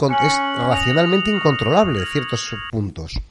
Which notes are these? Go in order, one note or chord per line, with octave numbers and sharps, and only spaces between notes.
C#4 F#6 C#7 F#7
D#6 A#6 C#7 F7
C#6 F6 C7
F6 G#6 D#7 F#7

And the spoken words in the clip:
es racionalmente incontrolable ciertos puntos.